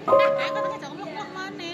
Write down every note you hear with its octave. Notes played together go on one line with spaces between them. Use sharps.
C#5 D#5 C6 D#6